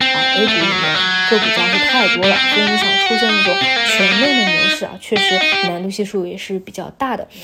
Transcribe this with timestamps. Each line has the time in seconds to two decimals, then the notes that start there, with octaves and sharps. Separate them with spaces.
0.01 C4
0.48 A3
0.60 G3
0.72 F#3
0.83 D#3
0.95 F#3
1.42 A3
1.57 A#3
1.73 D4
1.89 C4
2.00 A#3
2.24 G3
2.35 C4
2.51 D4
2.67 F#4
2.82 G4
3.06 F#4
3.29 D#4
3.45 G4
3.61 C4
3.76 A#3
3.88 A3
4.00 G3
4.11 A#3
4.23 F#4
4.47 D#4
5.16 G4
5.29 F#4
5.41 D#4
5.52 G4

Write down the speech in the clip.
啊，A 股里面。个股家数太多了，所以你想出现那种全面的牛市啊，确实难度系数也是比较大的。